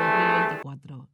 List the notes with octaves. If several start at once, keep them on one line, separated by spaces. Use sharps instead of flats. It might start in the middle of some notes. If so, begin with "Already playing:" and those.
Already playing: G2 E3 A3 C4
G#4